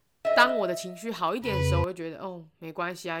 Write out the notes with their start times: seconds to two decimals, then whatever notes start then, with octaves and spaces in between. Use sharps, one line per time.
0.25 D#5 E5
1.43 F2 C#3 B4 B5